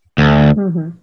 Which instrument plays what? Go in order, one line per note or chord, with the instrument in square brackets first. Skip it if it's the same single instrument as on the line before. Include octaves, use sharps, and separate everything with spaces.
[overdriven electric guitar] D2